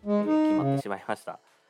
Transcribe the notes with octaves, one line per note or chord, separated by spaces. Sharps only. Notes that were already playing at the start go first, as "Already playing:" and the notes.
G#3
D#4
C#3